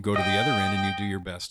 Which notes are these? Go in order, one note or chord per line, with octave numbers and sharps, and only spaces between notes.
D#5 G5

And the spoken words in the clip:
go to the other end and you do your best